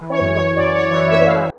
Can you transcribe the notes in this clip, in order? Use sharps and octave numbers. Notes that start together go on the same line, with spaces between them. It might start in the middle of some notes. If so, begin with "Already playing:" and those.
Already playing: E3
C#5
F#2
C#5
F#2 D5
C#5
E3 C#5
E5
E3 F5